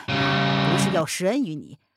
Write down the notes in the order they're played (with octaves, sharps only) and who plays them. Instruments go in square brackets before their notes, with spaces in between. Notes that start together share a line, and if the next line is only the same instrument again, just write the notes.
[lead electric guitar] C#3 G3